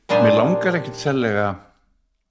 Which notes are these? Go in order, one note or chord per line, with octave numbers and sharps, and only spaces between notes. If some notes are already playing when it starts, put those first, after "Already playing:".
A#2 G3 D4 D#4 C5 G#5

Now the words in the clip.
mér langar ekkit sérlega